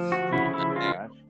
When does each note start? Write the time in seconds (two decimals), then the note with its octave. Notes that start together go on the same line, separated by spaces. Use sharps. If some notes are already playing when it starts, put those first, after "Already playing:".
Already playing: F3
0.12 F#4
0.33 C#3 E4
0.54 E4
0.76 G#3 F4